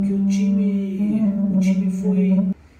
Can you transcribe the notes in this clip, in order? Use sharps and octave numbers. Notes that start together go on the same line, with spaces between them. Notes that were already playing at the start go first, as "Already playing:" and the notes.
Already playing: G3
G#3
A3
G3
G3
F#3
G3
G3
F#3
F#3
G3
G#3